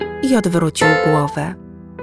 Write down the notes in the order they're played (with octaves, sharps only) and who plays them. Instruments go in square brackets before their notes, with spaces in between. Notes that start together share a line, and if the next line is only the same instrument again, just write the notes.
[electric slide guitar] G#4
[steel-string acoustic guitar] A4 [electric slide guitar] B4 C5 F5